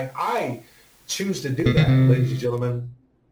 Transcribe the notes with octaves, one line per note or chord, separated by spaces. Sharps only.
B2
D#3
C3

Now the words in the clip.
I, I choose to do that, ladies and gentlemen,